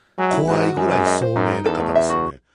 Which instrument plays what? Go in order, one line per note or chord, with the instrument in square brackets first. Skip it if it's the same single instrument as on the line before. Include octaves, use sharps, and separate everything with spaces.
[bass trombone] F#3 [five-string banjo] G#3
[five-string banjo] E4
[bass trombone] G#2 [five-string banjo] F#4
[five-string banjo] F#4
[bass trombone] F#2 [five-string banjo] G#3
[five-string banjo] G#3
D#5
C5
[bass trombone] F#2 [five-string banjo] D#4
[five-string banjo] D#4
[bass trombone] E2 [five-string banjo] A4
[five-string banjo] A3
E5
F#4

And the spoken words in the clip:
怖いぐらい聡明な方ですよね。